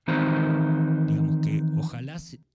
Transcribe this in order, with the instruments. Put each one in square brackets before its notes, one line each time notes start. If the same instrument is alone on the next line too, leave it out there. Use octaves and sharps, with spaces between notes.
[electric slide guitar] D#3 E3 C4 D#4 B4 C5